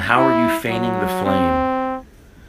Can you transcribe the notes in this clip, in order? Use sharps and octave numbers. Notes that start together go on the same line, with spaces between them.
E4
F#3
C4